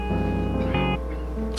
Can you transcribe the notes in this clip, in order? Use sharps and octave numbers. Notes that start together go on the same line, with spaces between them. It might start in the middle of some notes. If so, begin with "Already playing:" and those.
Already playing: G#4
F#2 E3 G#3 C4
C#3 F#3 G#4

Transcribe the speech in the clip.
O